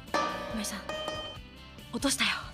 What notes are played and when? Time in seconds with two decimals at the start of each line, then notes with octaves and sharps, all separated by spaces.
0.14 F#3 B3 D#4 D5
0.89 D#5
1.08 D#5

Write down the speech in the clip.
「今井さん落としたよ」